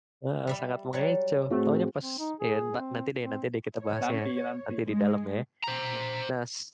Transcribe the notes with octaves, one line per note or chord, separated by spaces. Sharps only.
G3 E5 B5
F#3 G3 C#5
A2 A3 C4 F#4 G#4
C4
D#4
G#4
C4
C4
C#5
G#3
C5 A#5